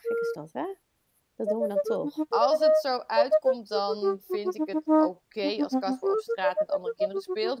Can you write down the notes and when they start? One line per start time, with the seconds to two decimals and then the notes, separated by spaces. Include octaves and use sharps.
0.05 A#4
1.47 D#5
1.60 D5
1.75 D5
1.85 A4
1.89 A#4
2.03 D4
2.17 D#4
2.32 A#4
2.41 D5
2.50 D#5
2.60 D#5
3.16 D5
3.31 D#5
3.45 C5
3.73 A4
3.88 A4
4.02 G4
4.30 F#4
4.44 F#4
4.58 D#4
4.73 D#4
4.87 D#4
5.43 D4
5.58 D4
5.71 C4
5.86 C4
6.03 G4
6.14 A4
6.28 A#4
6.43 D5
6.57 D#5
6.71 D5
6.85 A#4
7.00 D#5
7.14 G4
7.28 F#4
7.42 F#4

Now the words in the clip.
Gek is dat, hè? Dat doen we dan toch. Als het zo uitkomt, dan vind ik het oké als Casper op straat met andere kinderen speelt.